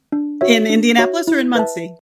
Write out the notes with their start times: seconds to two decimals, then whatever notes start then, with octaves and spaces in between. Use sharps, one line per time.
0.12 D4
0.41 F#4 C#5 E5
0.70 D4
0.98 F#4 C#5 E5
1.27 E4
1.55 B4 E5 A5